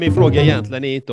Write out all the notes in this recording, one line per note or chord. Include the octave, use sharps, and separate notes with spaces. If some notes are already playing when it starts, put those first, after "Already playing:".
G2
B2
F#2
D3
G#2